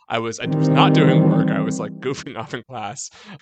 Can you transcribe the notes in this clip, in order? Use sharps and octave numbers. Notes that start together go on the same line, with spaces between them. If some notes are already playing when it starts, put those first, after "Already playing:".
D#3 E3 G3 C4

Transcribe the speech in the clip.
I was. I was not doing work. I was like goofing off in class.